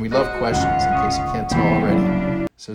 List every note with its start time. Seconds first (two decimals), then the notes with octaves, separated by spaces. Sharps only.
0.11 G#2 F#4 D#5 F#6
0.52 G1 C#2 D#3 C#4 F4 F#5 F#6
0.92 C#6 D#6
1.51 C2 E3 A#3 B3 G5
1.88 C#3 F#3 D4 E4